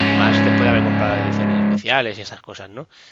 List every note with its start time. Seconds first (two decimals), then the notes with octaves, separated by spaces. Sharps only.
0.01 G#2 C#4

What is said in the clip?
Y más después de haber comprado ediciones especiales y esas cosas, ¿no?